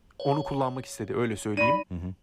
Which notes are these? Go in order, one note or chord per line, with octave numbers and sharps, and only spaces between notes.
C#5
D#4 D5 B5 D#7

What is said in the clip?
onu kullanmak istedi öyle söyleyeyim hı hı.